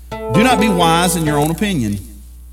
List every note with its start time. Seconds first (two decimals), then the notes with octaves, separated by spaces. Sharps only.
0.12 A3
0.34 C4
0.42 B3
0.51 A3
0.59 B3
0.81 B3
1.27 A3